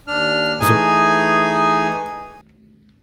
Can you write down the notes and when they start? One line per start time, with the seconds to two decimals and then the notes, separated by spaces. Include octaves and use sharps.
0.08 D#2 D4 F6
0.60 E3 A3 D#4 G#4 G#5